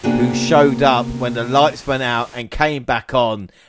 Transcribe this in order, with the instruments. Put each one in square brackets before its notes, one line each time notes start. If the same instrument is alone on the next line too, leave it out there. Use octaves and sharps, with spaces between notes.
[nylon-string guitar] C3 A#3 B3 D4 F#4 G#4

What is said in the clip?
who showed up when the lights went out and came back on,